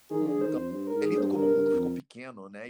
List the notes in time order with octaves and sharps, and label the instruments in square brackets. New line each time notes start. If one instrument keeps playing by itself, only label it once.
[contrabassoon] D#3 [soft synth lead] G#4
[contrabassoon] D3 [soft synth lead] G#4
[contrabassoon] D#3 [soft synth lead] C5
[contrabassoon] F2 [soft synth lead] C5
[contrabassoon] G2 [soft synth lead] C5
[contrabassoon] G#2 [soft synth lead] A#4
[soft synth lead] G#4
[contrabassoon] G2
[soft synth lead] C5
[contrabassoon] G2 [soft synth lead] A#4
[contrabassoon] G2
F2